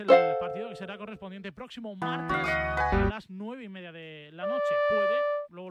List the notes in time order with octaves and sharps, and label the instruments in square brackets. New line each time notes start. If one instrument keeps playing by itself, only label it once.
[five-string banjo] A4 C5 F5 F#5
[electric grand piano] E3 [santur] B3
[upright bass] D2 [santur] F#4 F5
[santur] D#5 F#5 D#6
[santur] B4 [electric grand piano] F#5 G#5
[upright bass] G#1 D#2 [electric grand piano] G3 G4
[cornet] D5